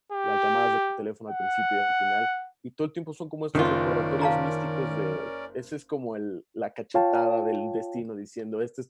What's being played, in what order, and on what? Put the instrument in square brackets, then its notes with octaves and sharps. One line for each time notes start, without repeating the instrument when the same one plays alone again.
[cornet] G4
F#5
[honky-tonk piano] F#1 [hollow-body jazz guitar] D#3 F4 [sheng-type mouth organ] C#4 A#4 D5
[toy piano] F5 A5 A#5
[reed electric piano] F4 C#5 F5 G5 A5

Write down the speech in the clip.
las llamadas de teléfono al principio y al final y todo el tiempo son como estos recordatorios místicos de, ese es como el, la cachetada del destino diciendo, este es